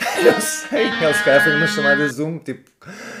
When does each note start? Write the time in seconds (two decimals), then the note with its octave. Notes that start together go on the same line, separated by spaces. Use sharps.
0.16 D#4
0.76 C4
0.92 A#3
1.07 G#3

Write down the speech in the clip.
Não sei, ela se calhar foi numa chamada Zoom, tipo,